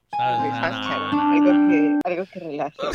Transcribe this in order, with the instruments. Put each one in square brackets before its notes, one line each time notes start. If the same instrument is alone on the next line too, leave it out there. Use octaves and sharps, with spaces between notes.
[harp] G#5
C4
C#6
D4
G5
G6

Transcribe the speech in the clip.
¿Sabes? Risas, claro, algo. Que, algo que relaje.